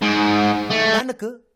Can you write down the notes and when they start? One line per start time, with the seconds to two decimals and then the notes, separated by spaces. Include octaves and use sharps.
0.02 G#2
0.70 A3